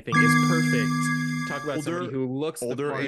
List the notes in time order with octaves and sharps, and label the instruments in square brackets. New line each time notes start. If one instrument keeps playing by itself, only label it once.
[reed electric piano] D#3 B3 [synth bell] D6 G#6 C7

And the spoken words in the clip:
think is perfect. Talk about Older- somebody who looks older the part.